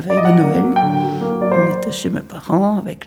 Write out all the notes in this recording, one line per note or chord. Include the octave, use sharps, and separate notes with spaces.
D5
D#5
F#3 F#5
A#3
F#3
G5
D3
F#3
A#3
F#3 D5
C5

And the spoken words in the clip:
veille de Noël, on était chez mes parents avec